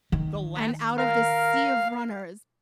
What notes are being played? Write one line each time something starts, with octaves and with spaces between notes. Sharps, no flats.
D#3
A#4 F5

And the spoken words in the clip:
The last and out of time- this sea of runners,